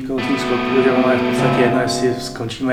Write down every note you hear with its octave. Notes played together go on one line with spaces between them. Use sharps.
B2 A3 B3
C#3 G#3 C4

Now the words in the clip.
výkonnostní skok, protože ono je v podstatě jedno, jestli skončíme